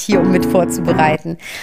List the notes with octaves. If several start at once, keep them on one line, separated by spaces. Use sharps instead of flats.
E2 C#3 E3 A3 C#4
C#2 C3 F#3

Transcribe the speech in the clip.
hier, um mit vorzubereiten.